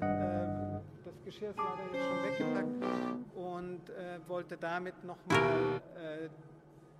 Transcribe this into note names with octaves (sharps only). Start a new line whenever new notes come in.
G#1 G2 D#5 F#5
G#4 A5 D6
C#4 C5
D#3 B3
B1 G4
D#2 B2 E4 F#4 G4 A#4 D7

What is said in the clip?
Äh, das Geschirr ist leider jetzt schon weggepackt und äh, wollte damit nochmal